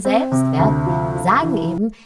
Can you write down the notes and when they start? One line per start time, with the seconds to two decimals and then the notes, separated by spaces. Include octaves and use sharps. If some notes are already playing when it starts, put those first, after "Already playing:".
0.05 C4
0.32 C3
0.59 D2
0.86 F3
1.15 F4
1.42 E3